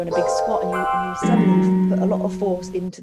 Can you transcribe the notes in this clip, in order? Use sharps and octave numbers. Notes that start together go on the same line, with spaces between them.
A4 B4 C5 D#5 F5 G5
G5 C6 D6 E6 F#6
E3 F3 G3 G#3 A#3 D4
F#3 G3 A#5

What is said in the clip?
in a big squat and you and you suddenly put a lot of force into